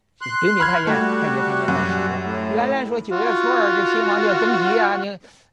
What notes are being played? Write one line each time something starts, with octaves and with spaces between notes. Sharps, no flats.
C6 F#6
B5 F6 G#6
G3 A3 F#4
F#2
A2
F4 F#4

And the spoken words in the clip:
就是秉笔太监，派些太监在那守着。原来说九月初二这新皇帝要登基啊，你